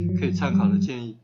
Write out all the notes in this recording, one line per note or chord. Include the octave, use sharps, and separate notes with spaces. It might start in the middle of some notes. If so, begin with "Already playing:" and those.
Already playing: G2 E3 F3
F#3
G3